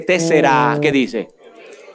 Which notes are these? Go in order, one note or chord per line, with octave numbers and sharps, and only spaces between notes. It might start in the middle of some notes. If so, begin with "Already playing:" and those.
E3
D3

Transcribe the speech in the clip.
te será. ¿Qué dice?